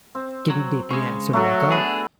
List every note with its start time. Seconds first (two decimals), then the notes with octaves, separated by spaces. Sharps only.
0.15 C4
0.50 F#3
0.90 C#3 G#3 C#6
1.33 F#3 A3 F#4 A4
1.72 B3 D4 G#4